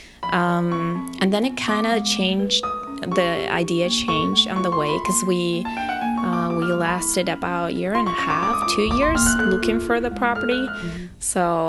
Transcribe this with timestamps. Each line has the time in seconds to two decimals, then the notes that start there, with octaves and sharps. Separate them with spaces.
0.23 F3 B5
0.47 F3
0.71 C4 C#6
0.95 C4
1.19 F4
1.43 B3
1.68 B3 D6
1.92 G#3
2.16 A3
2.39 B4
2.63 B4 D#6
2.87 C#4
3.11 G4 C#6
3.36 G4
3.60 D4
3.84 A#3
4.08 A4 C#6
4.33 A3
4.56 F4 C#6
4.72 C6
4.80 F4
4.89 B5
5.05 A#3 C6
5.29 F4
5.53 A#3
5.65 A5
5.77 D4 G5
5.89 F#5
6.01 A#3 G#5
6.17 C#6
6.25 A#3
6.33 D6
6.49 G4 D6
6.62 F6
6.74 G3
6.86 B5
6.98 E4
7.22 C#4
7.47 C#4
7.71 G4
7.95 F4 C6
8.06 C#6
8.18 C#4 C#6
8.30 D6
8.42 G#3 D6
8.53 D#6
8.62 D6
8.66 F4
8.90 A#3 D6
9.02 C6
9.15 A#3 F6
9.26 F#6
9.38 A4 F#6
9.62 F4
9.87 E4
10.11 G#3
10.35 A4 F6
10.51 F#6
10.59 G#3
10.67 F6